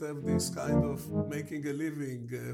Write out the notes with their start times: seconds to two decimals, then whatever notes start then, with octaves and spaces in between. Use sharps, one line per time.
0.22 F2 C3 F3 A3
0.64 D#2 D3 F3 A#3 D4
1.06 G2 D#3 G#3